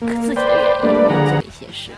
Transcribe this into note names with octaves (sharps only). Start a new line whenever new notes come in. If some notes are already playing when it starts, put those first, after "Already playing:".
A#3
B4 C5 D5 G5
G3 A3 A#3 D4 B4 D5
D3 F3 G#4 F#5 A#5